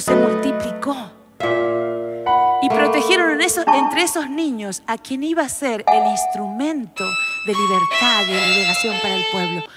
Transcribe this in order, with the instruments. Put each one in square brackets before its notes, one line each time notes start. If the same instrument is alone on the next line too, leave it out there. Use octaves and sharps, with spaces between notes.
[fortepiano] F#3 A3 B4 D#5 D#6
[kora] A#2 E5 [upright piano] F5
[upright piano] F#5 B5
[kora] A3 A#3
[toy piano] D4 E4 A5 C#6
E5 F#5 G#5
[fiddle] E6
C#6
E5
F5 E6
A4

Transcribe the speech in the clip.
se multiplicó y protegieron entre esos niños a quien iba a ser el instrumento de libertad y de liberación para el pueblo,